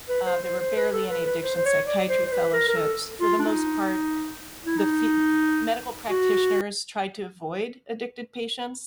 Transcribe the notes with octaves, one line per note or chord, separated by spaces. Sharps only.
B4
C5
C5
C5
B4
A4
B4
B4
C5
C5
C#5
D5
C5
C5
B4
A#4
A#4
A4
F4
D4
D#4
E4
D#4
F#4